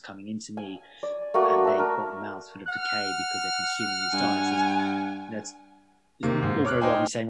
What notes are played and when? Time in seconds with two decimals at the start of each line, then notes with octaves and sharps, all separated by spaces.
0.57 G#5
1.03 D5
1.34 A3 A#3 F#4 G#5
1.65 E5 A5
1.79 A#4
2.68 F#5 F6
4.13 G2 G#5
6.23 C3 D#3 A#3
6.43 G#2
6.65 C#5 D6 F6 F#6
6.81 D#4 C5 G5 G#5